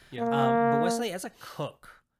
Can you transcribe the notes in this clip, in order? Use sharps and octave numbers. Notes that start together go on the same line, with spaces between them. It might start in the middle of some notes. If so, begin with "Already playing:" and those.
A#3